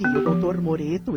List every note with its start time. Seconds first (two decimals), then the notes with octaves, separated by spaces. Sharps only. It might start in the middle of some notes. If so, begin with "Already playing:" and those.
0.04 B3
0.15 G4
0.26 F3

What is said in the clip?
e o Dr. Moreto